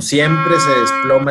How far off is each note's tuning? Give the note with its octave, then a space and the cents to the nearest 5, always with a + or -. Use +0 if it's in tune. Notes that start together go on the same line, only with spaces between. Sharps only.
C#4 -35